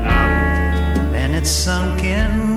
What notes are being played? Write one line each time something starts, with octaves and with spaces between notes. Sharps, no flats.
F2 C#4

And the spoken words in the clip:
Um, sunk in